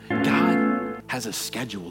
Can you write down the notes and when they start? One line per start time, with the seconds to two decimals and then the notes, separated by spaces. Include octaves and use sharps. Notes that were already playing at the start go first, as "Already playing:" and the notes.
0.11 A3 B3 C#4 F4